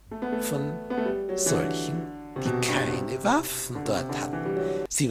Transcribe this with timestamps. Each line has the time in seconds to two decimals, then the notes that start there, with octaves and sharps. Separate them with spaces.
0.11 A3
0.22 B3
0.32 A3
0.90 B3
0.98 A3
1.05 G3
1.29 F#3
1.46 E3
1.52 D3
2.36 C3
2.45 B2
2.68 G2
2.86 B2
2.92 C3
3.75 D3
3.85 C3
3.97 C3
4.09 D3
4.33 E3
4.45 G3
4.56 F#3